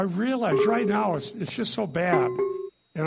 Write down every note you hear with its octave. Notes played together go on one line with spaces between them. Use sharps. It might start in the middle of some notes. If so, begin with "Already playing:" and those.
G4
G#4
F#4
G4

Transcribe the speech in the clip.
I realize right now it's, it's just so bad in